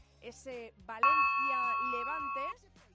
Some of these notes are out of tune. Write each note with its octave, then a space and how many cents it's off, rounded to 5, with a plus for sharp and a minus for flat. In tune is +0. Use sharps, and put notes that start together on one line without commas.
C#6 +0 E6 +45